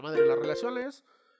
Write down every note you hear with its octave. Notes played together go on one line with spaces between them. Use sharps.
F4 A#4
C5